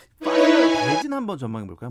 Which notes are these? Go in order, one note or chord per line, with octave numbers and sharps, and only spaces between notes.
D#4 E4 B4 C#5
G#5